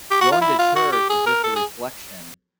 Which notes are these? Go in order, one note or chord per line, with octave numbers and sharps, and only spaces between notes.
G4
F#4
F4
E4
F4
F#4
G4
G#4
A#4
A4
G#4